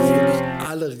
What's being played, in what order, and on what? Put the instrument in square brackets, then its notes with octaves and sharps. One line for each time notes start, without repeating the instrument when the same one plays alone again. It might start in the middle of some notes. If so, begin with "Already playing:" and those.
Already playing: [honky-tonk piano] C3 F3 C4 [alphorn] C#4